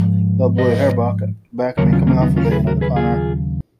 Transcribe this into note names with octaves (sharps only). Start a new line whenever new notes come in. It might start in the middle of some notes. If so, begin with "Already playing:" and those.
Already playing: G#2 F3
B4 D#5
D#2 C#3 F#3 A#4 C#5
C#4 F4
A#3 C#4
B3 D#4
C#4 F4
A#4
G#4 B4
F#4 A#4
G#4 B4
F4 G#4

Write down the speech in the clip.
that'll blow your hair back. Back. I mean, coming off of the you know the Conor